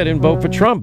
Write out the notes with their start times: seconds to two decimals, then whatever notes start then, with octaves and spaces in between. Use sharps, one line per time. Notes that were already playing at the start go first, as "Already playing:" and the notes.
Already playing: B1 B2
0.20 F#3